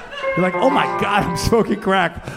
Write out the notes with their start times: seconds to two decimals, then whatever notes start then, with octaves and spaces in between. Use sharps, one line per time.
0.23 C5
0.54 F3
0.71 G3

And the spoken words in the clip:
You're like, oh my God, I'm smoking crack.